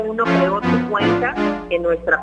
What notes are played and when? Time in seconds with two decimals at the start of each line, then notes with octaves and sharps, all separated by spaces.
0.24 F3 A3 C#4 F4
0.61 F#2 F3 B3
0.99 A2 F3 B3 D4 F4
1.35 G#3 D4 F4